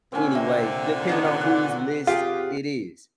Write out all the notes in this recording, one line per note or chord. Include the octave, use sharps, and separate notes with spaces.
A#2 D3 C4 C#4
C3 A#3 G5
D#3 B3
D5 F#5
F4 G4 G#4